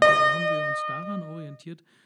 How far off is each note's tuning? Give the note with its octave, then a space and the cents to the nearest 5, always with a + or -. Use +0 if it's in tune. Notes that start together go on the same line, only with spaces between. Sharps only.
D#5 -35